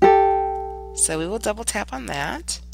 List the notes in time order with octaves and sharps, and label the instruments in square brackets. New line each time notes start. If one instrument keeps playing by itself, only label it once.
[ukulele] G4 A4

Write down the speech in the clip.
So we will double tap on that.